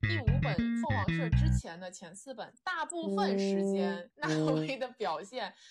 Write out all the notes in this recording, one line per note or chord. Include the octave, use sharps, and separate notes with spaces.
G#2
F1
D3
A#3
G2
E3
B1
G3
D#3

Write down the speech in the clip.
第五本凤凰社之前的前四本，大部分时间纳威的表现